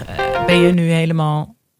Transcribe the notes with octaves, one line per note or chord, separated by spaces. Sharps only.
G4 C5
F4 A#4
F4 A#4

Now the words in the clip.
ben je nu helemaal